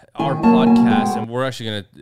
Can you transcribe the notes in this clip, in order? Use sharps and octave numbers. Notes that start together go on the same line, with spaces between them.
D#3 G#5
F#3 A#3 A5
B2 G#5
G#3 B3 G5